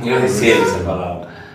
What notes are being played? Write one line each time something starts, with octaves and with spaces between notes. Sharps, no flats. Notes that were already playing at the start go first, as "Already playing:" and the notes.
Already playing: A#2
A#4
B4
A#4
B4